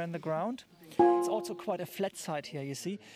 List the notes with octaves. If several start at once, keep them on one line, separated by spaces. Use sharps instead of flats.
F4 G#5